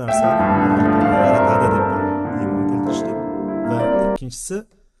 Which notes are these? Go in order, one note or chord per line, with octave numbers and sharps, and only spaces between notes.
A3 E5 G5
F3
G2
D3
A3
F3
G2 F5 A5
D5 F5
C4
C5 E5
G2 A#4
F3 A4
G2
A#4
C4
D4
A#3
D3
G3
D4
A#3
E4 A4 C5
A#3
D3
G3
E4
A#3
C4 A#4 D5
G3